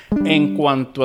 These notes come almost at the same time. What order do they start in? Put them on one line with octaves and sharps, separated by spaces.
G#3 D4 G3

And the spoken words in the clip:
En cuanto